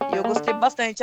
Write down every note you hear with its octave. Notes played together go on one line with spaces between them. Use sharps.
C#4
F3
A#3
D3
D4